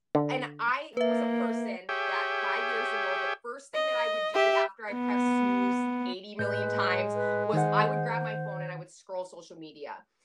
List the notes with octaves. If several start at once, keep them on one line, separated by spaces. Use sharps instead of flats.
D3
A#3 B4 E5
G4 G#4 C#5 E5 G5
D#5
G4 E5
B3
A2 G#3 B4 G6
B4
D#3 C5 F#5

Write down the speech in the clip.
and I was a person that five years ago, the first thing that I would do after I pressed snooze 80 million times was I would grab my phone and I would scroll social media.